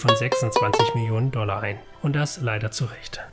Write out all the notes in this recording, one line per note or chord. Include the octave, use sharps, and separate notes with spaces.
C#5
C5
B4
A4
A#4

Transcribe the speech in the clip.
von 26 Millionen Dollar ein. Und das leider zu Recht.